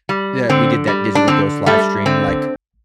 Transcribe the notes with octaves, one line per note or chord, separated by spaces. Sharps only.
G3
D3 C4
G3
D4
D3 C4
G3 A3
D3 C4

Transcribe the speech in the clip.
that we did that digital ghost live stream like